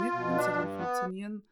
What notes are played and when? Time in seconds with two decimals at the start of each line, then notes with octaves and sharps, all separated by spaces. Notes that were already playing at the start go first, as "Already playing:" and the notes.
Already playing: F4
0.13 B2
0.36 D4
0.57 G2
0.78 B3